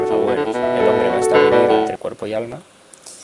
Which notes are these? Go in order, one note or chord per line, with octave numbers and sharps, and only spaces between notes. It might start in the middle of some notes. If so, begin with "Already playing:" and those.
Already playing: F#4 A4
A2
B2
D3
A2
B2
E5
A4
A4
F#4
A4
D3 B4
B2 D5
A2 F#5